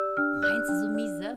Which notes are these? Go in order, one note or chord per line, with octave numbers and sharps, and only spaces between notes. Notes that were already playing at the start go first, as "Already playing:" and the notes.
Already playing: G4 D5 E6
D4 F6
D5 F#6
D4
D5